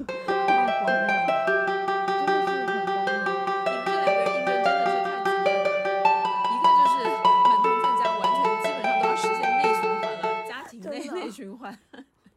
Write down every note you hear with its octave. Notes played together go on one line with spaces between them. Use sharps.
C5
G4
G5
E5
C5
G5
E5
G4
G4
G4
G4
G4
G4
G4
G4
C5
G4
G4
E5
G4
D5
D5
G4
F5
G4
G4
G4
D5
D5
G4
A5
B5
B5
B5
E5
A4
B5
B5
A4
B5
E5
B5
A4
E5
G5
A4
A4
G5
A4
A4
E5
A4